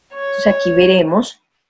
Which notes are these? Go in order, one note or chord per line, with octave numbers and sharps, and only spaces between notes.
C#5